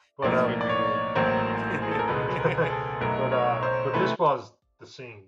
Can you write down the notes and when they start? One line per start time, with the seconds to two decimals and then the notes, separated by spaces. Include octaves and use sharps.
0.22 B1 A2 F3 A#3 D5
0.61 D5
0.69 C#5
1.15 A1 A2 F#3 A#3 C5
1.82 G#4
1.91 A4
1.99 A#4
2.08 C#2 B2 G#3 B4
2.27 B4
2.40 A#4
2.63 G#4
2.69 A4
3.01 B1 B2 F#3 A3 A#4
3.32 C#5
3.63 C5
3.94 C3 E3 A3 B4